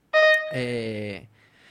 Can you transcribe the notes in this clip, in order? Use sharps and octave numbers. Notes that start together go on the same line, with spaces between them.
D#5